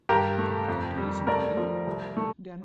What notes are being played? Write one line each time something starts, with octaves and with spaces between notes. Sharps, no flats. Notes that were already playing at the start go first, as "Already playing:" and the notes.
G2 G4 A#4
A3
F2
G3
A3 A#4 D5
F3
C2
A3